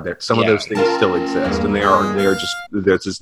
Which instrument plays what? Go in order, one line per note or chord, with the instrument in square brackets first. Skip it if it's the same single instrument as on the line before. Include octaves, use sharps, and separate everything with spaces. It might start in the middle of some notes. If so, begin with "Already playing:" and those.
[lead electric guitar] C#4 G5 [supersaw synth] F4 A#4 A5
[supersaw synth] E2 A#3 [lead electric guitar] G2
[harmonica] G#3
F5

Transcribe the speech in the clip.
That some of those things still exist, and they are they are just this is